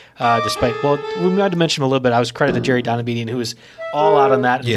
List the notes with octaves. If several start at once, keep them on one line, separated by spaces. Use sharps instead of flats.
D#5 D6
G#4 A4
A4
A#1
E5
G#3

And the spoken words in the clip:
uh, despite well, we might have mentioned him a little bit. I was credit to Jerry Donabedian, who was all out on that, yeah.